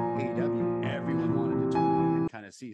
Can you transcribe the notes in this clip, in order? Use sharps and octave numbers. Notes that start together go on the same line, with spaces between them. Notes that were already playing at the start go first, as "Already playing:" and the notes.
Already playing: A#2 F3 G#5 A#5
A#2
F3
F3
A#2
E3
C3
C3
E3 G#5
E3